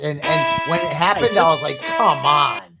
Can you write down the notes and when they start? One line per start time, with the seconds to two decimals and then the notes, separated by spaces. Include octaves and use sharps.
0.22 E4
1.17 D5
1.81 E4
2.24 F4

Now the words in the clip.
And and when it happened, I just- was like, come on.